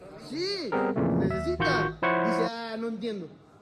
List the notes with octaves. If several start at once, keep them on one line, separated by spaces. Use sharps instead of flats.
G3 B3 C4 G#4 A#4
F2 A#2 C#3 E3 A3
D#2 E5
A1 D#3 F4 F#4 C#6 G6
F3 E4 C5 C#5 F#5 C#6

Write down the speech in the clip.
Sí, necesita. Dice, ah, no entiendo.